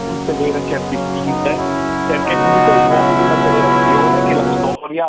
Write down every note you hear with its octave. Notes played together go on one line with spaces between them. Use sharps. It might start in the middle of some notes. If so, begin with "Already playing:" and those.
Already playing: F#2 C#3 F#3 A#3
G#3 B3
A#3 C#4
B3 D#4
C#4 E4
C#2 B2 F#3 D#4 F#4
C#4 E4
A#3 C#4